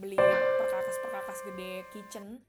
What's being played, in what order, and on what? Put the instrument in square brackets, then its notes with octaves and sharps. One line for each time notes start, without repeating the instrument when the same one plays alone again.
[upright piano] C5 D5